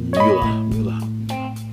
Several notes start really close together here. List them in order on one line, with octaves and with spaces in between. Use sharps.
C#5 D#5 B5